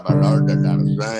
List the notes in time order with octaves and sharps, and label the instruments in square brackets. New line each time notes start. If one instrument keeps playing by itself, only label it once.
[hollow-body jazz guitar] C2 D3